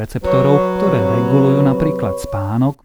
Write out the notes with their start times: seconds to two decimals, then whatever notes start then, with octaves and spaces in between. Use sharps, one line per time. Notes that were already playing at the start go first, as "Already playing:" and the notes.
0.24 F#3 B4 C#5 C#6
0.87 C3